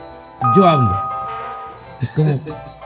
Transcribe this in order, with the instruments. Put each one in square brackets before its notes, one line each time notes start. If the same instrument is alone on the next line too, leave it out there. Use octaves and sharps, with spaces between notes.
[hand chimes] G5 D#6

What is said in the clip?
yo hablo. Es como,